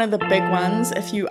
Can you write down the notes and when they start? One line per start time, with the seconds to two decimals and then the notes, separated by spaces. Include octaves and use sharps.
0.21 F3 A4 F5 A5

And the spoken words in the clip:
of the big ones. If you